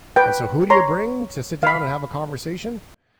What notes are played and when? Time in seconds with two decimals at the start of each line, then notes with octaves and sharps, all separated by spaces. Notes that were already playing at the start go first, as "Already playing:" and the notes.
0.16 B4 G5
0.70 C#5 A#5 C6
1.63 F5 B5